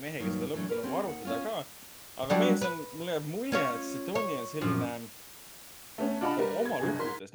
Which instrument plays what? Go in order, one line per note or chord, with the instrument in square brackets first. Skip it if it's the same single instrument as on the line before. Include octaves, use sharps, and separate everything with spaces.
[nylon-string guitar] G2 D#3 F#3 A#3
A#2 E3 F#3 A3 D4
A#4 B4
C4 C#4 F#4 G4
D#2 F#5
B3 C#4 F4
[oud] F#3 G3 D4
B4
C#4 F4 C#5
C#5
F#2 A#2 F3
[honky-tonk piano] A3 B3 C#4
D4 F4 D#5 F#5 A5 B5
G3 A#4 B4
G#6
F#1 G2 G#4
G#2 A#4 C6 B6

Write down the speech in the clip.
mehega seda lõppu nagu arutada ka. Aga mees on, mulle jääb mulje, et see Tony on selline, ta on oma lugudes